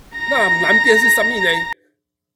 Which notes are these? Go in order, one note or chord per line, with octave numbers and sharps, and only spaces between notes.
A#5 A#6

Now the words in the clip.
那南边是什么呢？